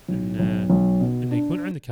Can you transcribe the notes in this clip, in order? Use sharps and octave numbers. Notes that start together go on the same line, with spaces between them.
B1
B1
B1
B2
D4